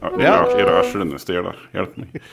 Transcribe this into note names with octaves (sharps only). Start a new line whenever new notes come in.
F#4
A#4
C#4
F#4
B3